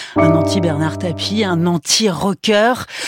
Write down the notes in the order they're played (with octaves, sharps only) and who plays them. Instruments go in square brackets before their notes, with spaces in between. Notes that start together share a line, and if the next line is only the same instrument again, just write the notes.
[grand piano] G2 G3 D#4 E5 D6 C#7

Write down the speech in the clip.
un anti-Bernard Tapie, un anti-rocker,